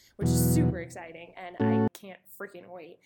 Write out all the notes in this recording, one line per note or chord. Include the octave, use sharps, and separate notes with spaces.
E2 B2 F#3
A2 A3 C#4 F#4 A4